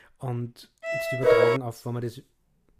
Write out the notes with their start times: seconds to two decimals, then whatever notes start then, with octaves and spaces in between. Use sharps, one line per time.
0.84 E5
1.23 E4 A#4 B4 C#5 D#5 A#5